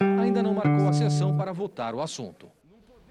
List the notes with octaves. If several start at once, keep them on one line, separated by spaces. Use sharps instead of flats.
G3
D3